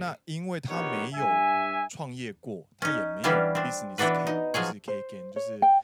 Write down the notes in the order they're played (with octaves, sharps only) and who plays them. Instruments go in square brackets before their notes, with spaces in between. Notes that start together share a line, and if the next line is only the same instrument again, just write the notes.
[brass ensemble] A#1 D#3 B3 G4 C#5
G2 E5 G#5
[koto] C#4 D#4
E3 G3 B3 C#4 D4 F5
C4 D4
E3 B3 D4 F#4 B4
D#4
F3 F#3 G#4 C#5
[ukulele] C5
C#5
G5